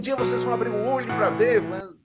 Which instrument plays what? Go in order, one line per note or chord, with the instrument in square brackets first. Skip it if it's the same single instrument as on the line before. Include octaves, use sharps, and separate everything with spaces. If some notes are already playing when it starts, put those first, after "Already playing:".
[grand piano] B2 F#3
A2 E3 F#5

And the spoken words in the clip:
dia vocês vão abrir o olho para ver.